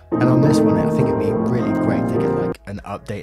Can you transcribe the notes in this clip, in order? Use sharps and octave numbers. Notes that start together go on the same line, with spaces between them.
A#2 F3 A3 C4 D#4
F2 D#3 A3 D#4 A4
D#2 D#3 A3
A2 A3 C4 G4 A#4
A1 A2 F3 A3
C3 F3 C4 D#4
A#2 G3 C4 F4
D3 F3 C4 G4 A#4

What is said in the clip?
And on this one, I think it'd be really great to get like an update